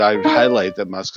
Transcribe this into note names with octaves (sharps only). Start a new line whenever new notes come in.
A#4
D#4
D5